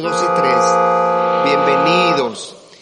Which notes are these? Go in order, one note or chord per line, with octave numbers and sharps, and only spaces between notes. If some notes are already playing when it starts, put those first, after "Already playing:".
F3 A#3 G#4 B4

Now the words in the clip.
dos y tres. Bienvenidos.